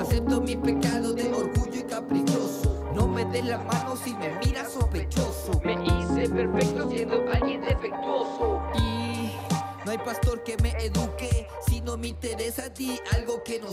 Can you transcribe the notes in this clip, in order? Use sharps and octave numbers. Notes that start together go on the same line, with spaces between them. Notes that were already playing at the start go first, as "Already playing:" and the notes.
Already playing: C#3 F3 A#3 B3
A#3
C#4
B3
C#3 C#4
A#3
B3
C#3 C#4
C#3 F#3
F3 F4
F3 F4
C#3 C#4
F#3 F#4
C#3 F3 G#3 G#4
B3 B4
B3 B4
C#4 C#5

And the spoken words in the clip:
Acepto mis pecados de orgullo y caprichoso. No me des la mano si me miras sospechoso. Me hice perfecto siendo alguien defectuoso. Y no hay pastor que me eduque si no me interesa a ti algo que no